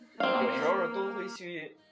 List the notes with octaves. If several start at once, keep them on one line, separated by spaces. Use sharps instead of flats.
A#3 C4 F5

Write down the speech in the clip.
啊，有时候都会去。